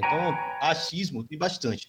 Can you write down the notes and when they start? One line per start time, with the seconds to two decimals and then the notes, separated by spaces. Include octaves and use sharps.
0.03 B4 C#5 G5 G#5 A#5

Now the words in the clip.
Então, achismo tem bastante.